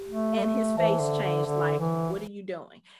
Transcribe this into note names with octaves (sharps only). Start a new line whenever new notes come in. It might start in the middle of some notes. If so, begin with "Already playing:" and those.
Already playing: G4
A3
G3
A3
E3 C5 E5 A5
D3
D3
D3
E3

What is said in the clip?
and his face changed like what are you doing